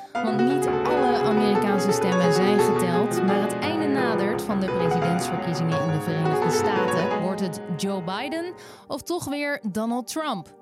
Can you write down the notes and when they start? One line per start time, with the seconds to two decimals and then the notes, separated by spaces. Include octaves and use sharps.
0.15 B3 F5
0.27 F#4
0.33 C#3
0.39 F#4
0.50 C#3 F#4
0.62 G#4
0.67 D2
0.73 A4
0.85 B3 B4
0.91 F#4
0.97 G#4
1.02 B3
1.08 G#4
1.20 C#3 G#4
1.31 F#4
1.37 B3
1.42 G#4
1.54 B2 A4
1.67 G#4
1.72 C#4
1.78 G#4
1.89 B2 A4
2.01 B4
2.07 B2 C#5
2.23 F#3 G#4
2.35 F#4
2.41 B2
2.47 G#4
2.59 B2 A4
2.76 B2
2.93 G#3 G#4
3.11 F3
3.17 F#4
3.28 D4 G#4
3.46 G#3
3.63 G#2
3.80 G#3
3.97 F3 B4
4.15 F3
4.33 C#2
4.50 C#2
4.68 B2 B4
4.79 G#4
4.85 C#2
4.91 F#5
5.02 C#2 F5
5.20 B2
5.37 F#3
5.54 B2
5.72 G#2 C#5
5.89 G#2
6.07 F#3
6.24 B3 F#4
6.33 G#4
6.42 B3 A4
6.53 A4
6.59 G#2
6.64 A4
6.76 F#3 B4
6.88 C#5
6.93 F#3
6.99 B4
7.11 G#3 G#4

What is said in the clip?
want niet alle Amerikaanse stemmen zijn geteld. Maar het einde nadert van de presidentsverkiezingen in de Verenigde Staten. Wordt het Joe Biden of toch weer Donald Trump?